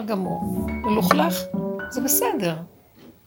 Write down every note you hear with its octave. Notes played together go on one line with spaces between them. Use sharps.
G#5
B1
D2
C#7
B5
F#3
C#5
G3
F#6
D4
G4